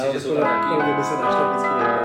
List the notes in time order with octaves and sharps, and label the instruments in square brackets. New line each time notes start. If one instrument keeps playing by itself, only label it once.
[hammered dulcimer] G#3 E4
C5 F#5
G3 B3
E5
A#2 G#4